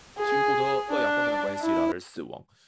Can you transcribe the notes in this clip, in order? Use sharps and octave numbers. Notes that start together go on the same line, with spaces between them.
G#4
D4
E4